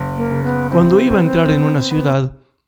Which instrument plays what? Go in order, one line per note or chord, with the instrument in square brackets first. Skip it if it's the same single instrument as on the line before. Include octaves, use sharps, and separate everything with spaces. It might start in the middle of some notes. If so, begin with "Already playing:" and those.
Already playing: [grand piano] F#1
[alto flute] A#3
[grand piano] C#3
[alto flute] B3
[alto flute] C4 [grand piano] E4
[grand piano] B3
B3
B3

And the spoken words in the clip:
Cuando iba a entrar en una ciudad,